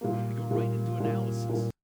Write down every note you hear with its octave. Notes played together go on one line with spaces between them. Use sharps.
A#2 G3 A#3
A#2 G3 A#3
A#2 G3 A#3
A#2 G3 A#3